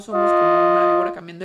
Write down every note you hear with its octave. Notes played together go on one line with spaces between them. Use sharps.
F4 D#5